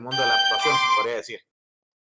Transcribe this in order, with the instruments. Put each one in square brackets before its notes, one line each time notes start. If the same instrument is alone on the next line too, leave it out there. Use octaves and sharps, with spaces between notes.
[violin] G5 G6
C6 D6